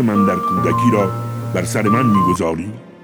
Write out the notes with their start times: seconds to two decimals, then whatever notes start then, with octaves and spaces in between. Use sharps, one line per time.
0.15 A#3 D6
0.43 D6
0.57 A#2
0.72 C6
1.00 A#2 E6
1.43 A#2
1.86 D3 D6
2.14 C6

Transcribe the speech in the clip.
من در کودکی را بر سر من می‌گذاری